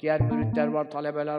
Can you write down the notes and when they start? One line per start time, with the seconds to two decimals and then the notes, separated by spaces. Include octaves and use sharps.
0.20 A#2
0.31 A#3
0.42 A2
0.53 A#3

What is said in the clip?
Diğer müritler var, talebeler